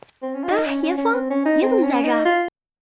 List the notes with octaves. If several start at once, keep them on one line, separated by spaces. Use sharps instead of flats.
C4
C#4
F4
D#4
C#4
C#4
C#4
C4
C#4
D#4
C4
C#4
D#4
F4